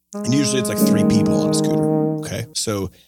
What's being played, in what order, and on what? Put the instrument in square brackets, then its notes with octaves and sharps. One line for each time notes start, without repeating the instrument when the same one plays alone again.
[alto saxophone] G#3
[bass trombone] D#3 [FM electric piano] G3 A3 C#4